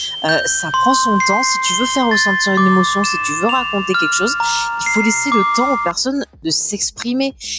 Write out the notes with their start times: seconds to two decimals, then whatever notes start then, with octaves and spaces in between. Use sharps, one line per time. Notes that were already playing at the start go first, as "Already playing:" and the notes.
Already playing: G7
0.29 G6
0.74 C6
1.20 C7
1.66 G7
2.11 A6
2.57 D6
3.04 E7
3.49 F7
3.94 F6
4.40 A#5
4.86 C7
5.32 D6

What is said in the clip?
Euh, ça prend son temps. Si tu veux faire ressentir une émotion, si tu veux raconter quelque chose, il faut laisser le temps aux personnes de s'exprimer.